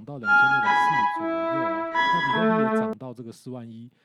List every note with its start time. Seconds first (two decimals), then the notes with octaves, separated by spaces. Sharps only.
0.25 G#5 F6
0.63 G#5 B5
1.16 E4
1.93 B5 G#6
2.34 A3